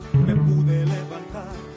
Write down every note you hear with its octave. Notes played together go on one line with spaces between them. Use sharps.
C#3
F3
G#3
D3